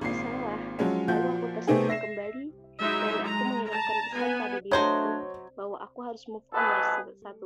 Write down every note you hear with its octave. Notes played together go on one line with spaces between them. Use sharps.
G#1 A#2 C7
F3 F#3 G#3 C#4
A#2 F3 F#4 G6
C3 A3 B3 C4 D#4 G#4
E5 A#6 C7 E7
F#3 G#3 D#4 E4 E5
G#3 A#5
A5 A#5
B3 G#5
F#3 A3 D4 C5 C#5 D#5 G#6
A#1 B2 D#4 G#4 A4 B4